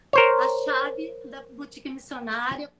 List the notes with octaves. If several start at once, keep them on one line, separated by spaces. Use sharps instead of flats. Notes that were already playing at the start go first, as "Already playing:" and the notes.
A#4 C5 C#5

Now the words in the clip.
a chave da boutique missionária